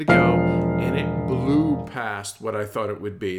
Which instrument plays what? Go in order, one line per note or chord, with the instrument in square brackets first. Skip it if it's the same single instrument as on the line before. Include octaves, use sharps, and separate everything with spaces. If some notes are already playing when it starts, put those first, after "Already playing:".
[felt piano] E1 F3 F5 F6 C7